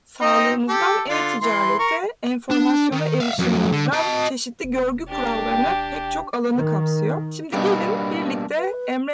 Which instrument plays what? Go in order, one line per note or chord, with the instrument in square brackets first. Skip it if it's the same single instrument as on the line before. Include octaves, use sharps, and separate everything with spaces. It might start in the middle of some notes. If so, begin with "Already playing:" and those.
[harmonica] C4 D#4 D#5
G4 A4
D3 F4
E3 C6
A#4 C#6
[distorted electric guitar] D4
D#3
E5 F5
F2 F#3
D3
D#5 A5
[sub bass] E1
[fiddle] D4 G4
[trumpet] G5
[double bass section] D#3
[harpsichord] G2 B2 [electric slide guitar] A#3 B3 D4 [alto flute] B5
[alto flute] B4